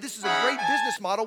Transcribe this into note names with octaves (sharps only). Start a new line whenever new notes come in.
C#4 D#4 E4 G#4 F#5 B5
G#5 A5